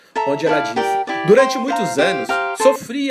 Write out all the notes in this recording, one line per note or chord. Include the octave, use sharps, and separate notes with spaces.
A4 E5 A#5
E4 A4 D5 F5
G4 A#4 D5 G5
E4 G4 D5
C5 G5 C6
C5 F5 A#5
G4 C5 F5
G4 C5 F5 A#5
A4 C5